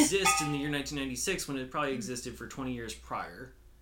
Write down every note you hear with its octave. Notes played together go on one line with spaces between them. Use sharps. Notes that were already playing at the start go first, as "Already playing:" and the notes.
G5 A5 D#6 B6 D#7 E7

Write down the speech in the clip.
exist in the year 1996 when it probably existed for 20 years prior